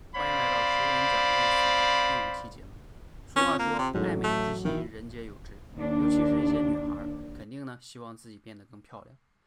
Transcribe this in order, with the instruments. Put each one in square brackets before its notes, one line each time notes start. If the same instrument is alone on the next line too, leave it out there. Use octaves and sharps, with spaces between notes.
[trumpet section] C4 C5 D5 F5 B5
[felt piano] C4 F4 [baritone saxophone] C#4
[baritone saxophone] A#3
C3
[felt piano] A1 F#3 A4 [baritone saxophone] G#2
[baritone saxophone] A3
[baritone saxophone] D#3 [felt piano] E3 E4 F#4
[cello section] D#2 D4